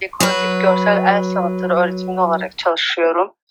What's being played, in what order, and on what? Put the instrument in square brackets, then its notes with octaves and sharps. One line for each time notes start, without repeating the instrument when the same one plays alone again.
[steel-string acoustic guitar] F#3 B4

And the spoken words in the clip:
dekoratif görsel el sanatları öğretmeni olarak çalışıyorum